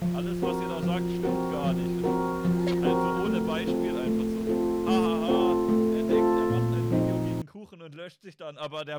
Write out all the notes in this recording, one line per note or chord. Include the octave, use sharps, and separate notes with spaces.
F3
C4 F#4 A#4
F3
C4 F#4 A#4
F3
C4 F#4 A#4
F3
C4 F#4 A#4
A3
C4 F4 A4
A3
C4 F4 A4
A3
C4 F4 A4
A3
C4 F4 A4
A#2
F3 C4 D#4